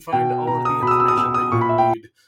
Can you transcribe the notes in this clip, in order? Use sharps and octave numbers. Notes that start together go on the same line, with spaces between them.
B2 G5
B2 A#5
D#6
B2 B5
E6
D#6
E6
D#6
B2 E6
D#6
A#2 C#6
B5
E5
G5